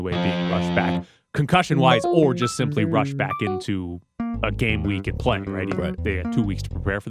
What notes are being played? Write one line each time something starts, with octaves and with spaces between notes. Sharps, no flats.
F2 F3
E3
C#5
F4
F3
E6
D3
E3
C#3
D6
F#4
A#3
G#1
D#2
G2
D1
G2
G2
F#3
E2
A#3
G1
E1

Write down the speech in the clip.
way being rushed back concussion wise or just simply rushed back into a game week and playing, right? He, Right. They had two weeks to prepare for